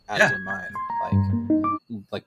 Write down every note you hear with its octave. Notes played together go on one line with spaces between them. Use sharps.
G#6
G#6
C6
A#5
G2
A#3
D#4
D6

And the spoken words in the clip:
out of your mind, like like